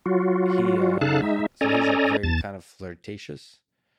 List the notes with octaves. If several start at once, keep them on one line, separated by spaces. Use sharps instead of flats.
F#3 F4 F#4
C#3 D#4 A4 F5 A5 F#6
G#3 D#4 E5
C#4 A4 D5 D#5 G#5 A#5
E2 A5 A6